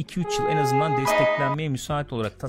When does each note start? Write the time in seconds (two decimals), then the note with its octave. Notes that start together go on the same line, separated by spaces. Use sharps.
0.22 G#4
1.05 D#4 D#5 B5